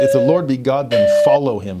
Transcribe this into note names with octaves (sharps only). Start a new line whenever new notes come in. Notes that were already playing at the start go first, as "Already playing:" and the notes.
Already playing: C#5
D5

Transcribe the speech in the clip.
If the Lord be God, then follow him.